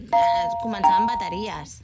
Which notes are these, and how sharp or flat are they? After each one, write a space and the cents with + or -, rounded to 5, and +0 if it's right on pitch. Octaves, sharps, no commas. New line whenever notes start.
F5 -20 A#5 +5
G5 +0 A#5 +0